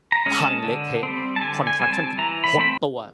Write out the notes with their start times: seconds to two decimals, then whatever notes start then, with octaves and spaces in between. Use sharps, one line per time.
0.12 A#5
0.26 G#3 C#4
0.38 A5
0.64 D3
1.03 G3 C4
1.36 A5
1.41 D3 G#5
1.67 G#5
1.79 G3 C4 G#5
1.92 A5
2.18 E3 A#5
2.44 B5
2.57 A3 C4 B5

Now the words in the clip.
พังเละเทะ contraction คือหดตัว